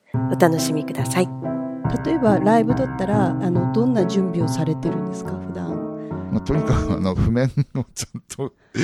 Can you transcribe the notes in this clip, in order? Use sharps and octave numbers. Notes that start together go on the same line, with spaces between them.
C3
E3 C4 E4
C3
E3 C4 E4
C2
C3 D#3
C2
C3 D#3
C3
F#3 A3 C#4
C3
F#3 A3 C#4
F#2
D#3 A3 D#4
F#2
D#3 A3 D#4